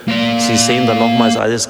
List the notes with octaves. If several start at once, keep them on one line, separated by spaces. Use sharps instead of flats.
A#3 C6